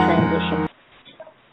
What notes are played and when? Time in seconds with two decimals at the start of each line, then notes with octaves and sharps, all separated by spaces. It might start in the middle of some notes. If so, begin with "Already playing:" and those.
Already playing: F2 D#3 G#3 F#5 A#5
0.51 D#3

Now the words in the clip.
transition?